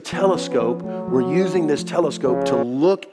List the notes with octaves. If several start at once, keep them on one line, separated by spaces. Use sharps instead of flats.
F3 B3
C#4
B3
F3
F#3 A3
F3
C#4
A3
F3
A3
C#3 F3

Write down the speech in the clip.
telescope, we're using this telescope to look